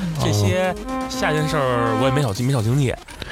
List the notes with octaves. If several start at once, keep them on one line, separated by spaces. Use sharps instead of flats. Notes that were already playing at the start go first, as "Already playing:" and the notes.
G#3
C4
C4
C4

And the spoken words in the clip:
这些下件事儿我也没少没少经历，